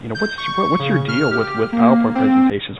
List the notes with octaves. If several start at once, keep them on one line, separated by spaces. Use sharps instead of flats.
G6
C#6
C#3
F6
G4
A#3
C4